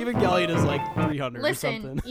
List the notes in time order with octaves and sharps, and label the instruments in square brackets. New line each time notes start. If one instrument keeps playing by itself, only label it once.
[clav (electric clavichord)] E2 A2 C3 B3
D#5
G1 G#2 B2 D3 F3 B4
F4 A4 C#5
A5
A#1 D#3 F3 D#5 A5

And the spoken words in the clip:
Even Galliot is like 300 or listen, something.